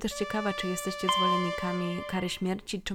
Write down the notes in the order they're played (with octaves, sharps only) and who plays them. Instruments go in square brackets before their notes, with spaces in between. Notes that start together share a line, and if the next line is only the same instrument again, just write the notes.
[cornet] D5
[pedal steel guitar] C6